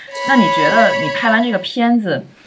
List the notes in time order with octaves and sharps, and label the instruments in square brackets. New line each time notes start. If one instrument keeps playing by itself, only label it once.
[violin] C#5 B5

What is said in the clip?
那你觉得你拍完这个片子，